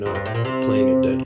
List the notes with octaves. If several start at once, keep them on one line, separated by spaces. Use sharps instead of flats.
F2
G2
A2
A#2
C3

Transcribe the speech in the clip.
not playing a dead